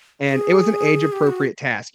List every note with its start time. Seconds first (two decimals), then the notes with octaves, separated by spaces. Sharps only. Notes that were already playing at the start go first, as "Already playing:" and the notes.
0.24 G#4
1.13 G4
1.27 F#4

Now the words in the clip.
and it was an age appropriate task.